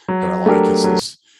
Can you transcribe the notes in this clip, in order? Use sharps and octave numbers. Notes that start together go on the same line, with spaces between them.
F#3
A3 D4 G4 A#4
F#3